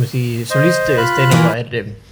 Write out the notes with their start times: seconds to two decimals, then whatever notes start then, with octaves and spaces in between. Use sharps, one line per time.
0.50 C5 D#5
0.97 F4 B5 F#6
1.31 E3 A#3